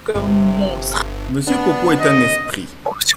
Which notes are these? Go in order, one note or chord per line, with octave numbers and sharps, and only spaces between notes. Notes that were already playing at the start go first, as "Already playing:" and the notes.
G1 C3
B3 D4
D#2 D#5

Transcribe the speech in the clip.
qu'un monstre? Monsieur Popo est un esprit.